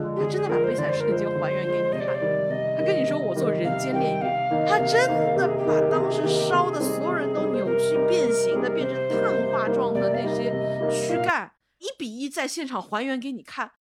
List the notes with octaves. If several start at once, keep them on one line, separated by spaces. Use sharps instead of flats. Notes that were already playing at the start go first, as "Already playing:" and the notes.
Already playing: D3 F3 G#3
G4
D3 G#4
G#4
F3 G#3 A#4
C5
D3 D5
C5
A#4
F3 G#3 C5
D3
F3 G#3
C3 D#5
D5
C5
D5
D#3 G3
C3 D#5
D#3 G3
C3
D#3 G3
C3 F5
D#3 G3 G5
C3 F5
D#3 A#3 D#4
C3
D#3 A#3 D#4
C3 G4
G#4
G4
D#3 A#3 D#4 G#4
G4
C3 G#4
G4
G#4
D#3 A#3 D#4 G4
C3 G#4
G3 C4 D#4
C3
G3 C4 D#4
C5
C3 A#4
G3 C4 D#4
C3
G3 C4 D#4 G#4
A#4
C3 C5
G3 A#3 D#4
C3
G3 A#3 D#4
C3 D5
F5
G3 A#3 D#4 D#5
C3
G3 A#3 D#4
A#2 F5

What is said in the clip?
他真的把悲惨瞬间还原给你看。他跟你说我做人间炼狱，他真的把当时烧的所有人都扭曲变形的，变成碳化状的那些躯干，一比一在现场还原给你看。